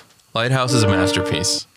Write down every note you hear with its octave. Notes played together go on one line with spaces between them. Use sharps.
D4 A#4